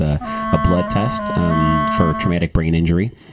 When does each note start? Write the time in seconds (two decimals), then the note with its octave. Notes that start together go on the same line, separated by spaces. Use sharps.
0.21 B3
0.26 A3
0.76 G#3
0.87 A3
1.19 G#3
1.38 G#3
1.50 A3
2.12 A3